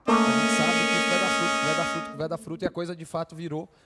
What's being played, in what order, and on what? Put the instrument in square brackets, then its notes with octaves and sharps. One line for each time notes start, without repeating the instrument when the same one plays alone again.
[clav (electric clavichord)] A3 A#3 A#4 [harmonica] C#4 D#5